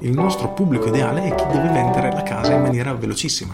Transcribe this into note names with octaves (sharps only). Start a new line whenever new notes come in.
G3 C#4 F#4 B4 F#5 A5
A2
G3
F#3 G4 C#5 E5 G5
E3
F#3
G3
G3 D4 A4 E5